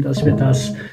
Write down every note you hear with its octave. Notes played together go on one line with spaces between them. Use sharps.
G#3
D3
A2
G#3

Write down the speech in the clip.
dass wir das